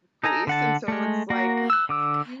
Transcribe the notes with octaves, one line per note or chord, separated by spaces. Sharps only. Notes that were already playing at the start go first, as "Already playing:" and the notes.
D#4 A4 G#5 A#5
D3 F#5 A5
G#3 A3
A#3 F#4 A#4
E6 F#6
D3 D6 E6